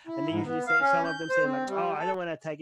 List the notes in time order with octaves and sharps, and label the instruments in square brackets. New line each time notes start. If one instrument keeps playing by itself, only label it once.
[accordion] E4
G#2
B3
F5
C#4
G6
C5
C4
G3
A4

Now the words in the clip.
and they usually say some of them say like, oh, I don't want to attack